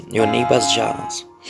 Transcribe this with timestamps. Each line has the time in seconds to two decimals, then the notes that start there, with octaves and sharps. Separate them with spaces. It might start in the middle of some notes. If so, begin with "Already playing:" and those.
0.18 F#2 F5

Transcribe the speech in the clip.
your neighbor's jars.